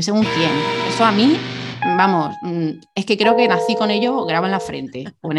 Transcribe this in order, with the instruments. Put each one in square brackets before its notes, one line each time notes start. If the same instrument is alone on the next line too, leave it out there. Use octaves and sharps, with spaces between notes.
[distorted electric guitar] B2 G3 [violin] E4 A#4
[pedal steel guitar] G#5
[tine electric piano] A4 B4 F5 A#5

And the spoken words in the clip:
¿Según quién? Eso a mí, vamos, mm, es que creo que nací con ello graba en la frente o en